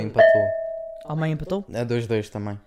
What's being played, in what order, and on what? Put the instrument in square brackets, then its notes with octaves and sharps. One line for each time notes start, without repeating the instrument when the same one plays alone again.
[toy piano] D#5 E5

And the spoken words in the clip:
empatou. A Alemanha empatou? É 2-2 também.